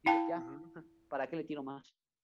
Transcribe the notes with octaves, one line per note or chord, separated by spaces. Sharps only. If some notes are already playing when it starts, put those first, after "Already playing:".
E4 F5 G5 A5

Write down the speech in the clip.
Digo, ya, ¿para qué le tiro más?